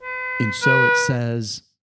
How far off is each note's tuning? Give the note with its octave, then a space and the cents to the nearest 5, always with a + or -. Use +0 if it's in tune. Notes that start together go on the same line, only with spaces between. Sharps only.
B4 +45
B4 -30